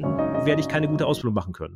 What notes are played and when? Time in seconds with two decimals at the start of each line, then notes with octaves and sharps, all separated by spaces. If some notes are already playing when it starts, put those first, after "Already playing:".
0.03 G#1 F#2 C#3 F#3 C#4 C#5
0.19 D#4 D#5
0.34 D#4 D#5
0.49 D#4 D#5
0.96 F#1 D#3 F#3